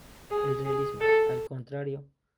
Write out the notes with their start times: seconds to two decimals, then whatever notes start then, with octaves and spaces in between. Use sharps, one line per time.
0.31 G#4
0.65 G#4
1.01 A4